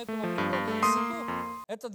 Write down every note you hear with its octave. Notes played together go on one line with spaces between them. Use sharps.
A3
F3
G2
G2
A3
A#3 C6 D#6
A#3
A#3
F2